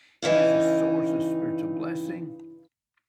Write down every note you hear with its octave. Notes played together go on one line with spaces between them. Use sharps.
G2 C#3 E3 D#4